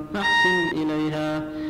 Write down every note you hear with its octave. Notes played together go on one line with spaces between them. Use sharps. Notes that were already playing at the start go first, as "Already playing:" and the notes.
A#5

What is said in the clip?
أحسن إليها.